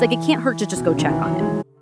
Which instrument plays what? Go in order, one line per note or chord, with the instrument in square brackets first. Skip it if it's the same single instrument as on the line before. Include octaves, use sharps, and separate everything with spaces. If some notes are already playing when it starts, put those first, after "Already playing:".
Already playing: [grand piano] E3
B2
C#3
D#3
E3
F#3
G#3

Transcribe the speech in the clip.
Like, it can't hurt to just go check on him.